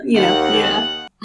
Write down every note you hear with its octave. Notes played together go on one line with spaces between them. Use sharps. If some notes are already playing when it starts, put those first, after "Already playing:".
D#2 F#5